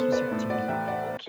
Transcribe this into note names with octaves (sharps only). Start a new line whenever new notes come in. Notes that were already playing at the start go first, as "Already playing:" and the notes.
Already playing: B3 A4 C5
B4 D5
A2
D5 F#5
A1 E5 G5
D5 F#5